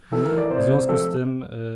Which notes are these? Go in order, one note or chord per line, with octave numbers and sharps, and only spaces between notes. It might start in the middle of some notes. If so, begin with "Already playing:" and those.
E3 A4
A#4
E3
D5
C3 C5
C3
F3 A4